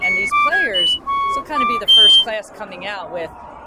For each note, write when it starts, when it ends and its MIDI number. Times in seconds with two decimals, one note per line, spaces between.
0.02 0.29 97
0.31 0.48 86
0.52 0.67 92
0.74 0.94 102
1.07 1.38 85
1.55 1.77 86
1.88 2.19 103